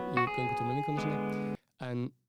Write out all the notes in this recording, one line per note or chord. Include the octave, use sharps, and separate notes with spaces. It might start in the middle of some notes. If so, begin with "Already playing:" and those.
Already playing: F#3 B3
F#4
G#4
D3 G#3 B3